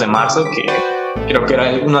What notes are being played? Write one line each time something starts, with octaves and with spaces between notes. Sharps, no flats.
C#3 D6
D6 B6
F#4 B4 C5 D5 F#5 G5
A1 A3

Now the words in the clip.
de marzo que creo que era uno